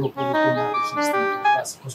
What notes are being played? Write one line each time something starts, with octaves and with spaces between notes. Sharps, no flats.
C#4
D#4
G#4
D6
D4
G4
G#5